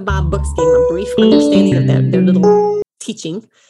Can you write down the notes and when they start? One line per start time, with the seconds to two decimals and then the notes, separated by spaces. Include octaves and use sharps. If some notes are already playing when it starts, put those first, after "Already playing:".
0.10 D2
0.32 C#2
0.58 B4
1.18 A3
1.32 D4
1.55 G3
1.72 C3
2.14 F#3
2.43 G#4